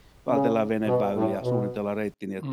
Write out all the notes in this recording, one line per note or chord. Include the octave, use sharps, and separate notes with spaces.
C#3
B2
A2
B2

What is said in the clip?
vältellään veneväyliä, suunnitellaan reitti niin, että Mm.